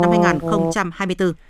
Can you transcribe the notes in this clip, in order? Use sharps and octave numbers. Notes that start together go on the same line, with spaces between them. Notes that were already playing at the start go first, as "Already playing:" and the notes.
Already playing: F3
E3